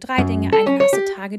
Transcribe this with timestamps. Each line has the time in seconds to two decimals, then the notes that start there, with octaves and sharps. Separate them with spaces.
0.18 F#2
0.52 A4
0.67 C#4
0.80 C#5
0.93 G4